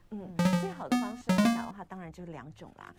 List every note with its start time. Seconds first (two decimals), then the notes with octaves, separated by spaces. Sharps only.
0.39 F3
0.45 F#3
0.52 F3
0.92 B3
1.29 F#3
1.38 G#3
1.45 A#3